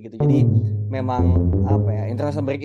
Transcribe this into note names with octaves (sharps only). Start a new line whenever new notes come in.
D3
C3
A#2
G#2
F2
F2
G2
G#2